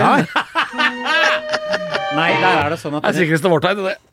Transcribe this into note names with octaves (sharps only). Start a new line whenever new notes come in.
B3 A#5
D#5
D5 G5
E4 A#4